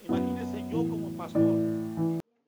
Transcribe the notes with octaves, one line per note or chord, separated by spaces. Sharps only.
F#2 F#3 B3
A2 E3
A2 E3 D5
E3